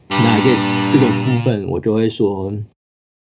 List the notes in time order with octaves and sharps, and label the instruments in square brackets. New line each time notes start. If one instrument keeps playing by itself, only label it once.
[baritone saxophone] G2 [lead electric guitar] A#2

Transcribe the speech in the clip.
那 I guess 这个部分我就会说。